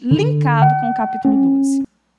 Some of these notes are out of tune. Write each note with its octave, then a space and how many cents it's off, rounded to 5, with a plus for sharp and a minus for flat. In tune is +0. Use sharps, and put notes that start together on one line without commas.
D3 +10
F#5 +45
C#4 -25